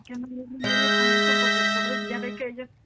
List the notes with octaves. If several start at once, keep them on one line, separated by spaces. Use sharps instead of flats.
G#3 E5 G6 A#6 B6